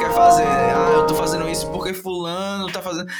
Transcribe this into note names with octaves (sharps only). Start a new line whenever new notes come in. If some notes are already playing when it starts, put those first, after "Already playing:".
Already playing: G#2 G#4 A#4 C5
C4 F4
F#4
F#3 G#4
A#4
D#3 C5
G#4 A#4
D#3
C#4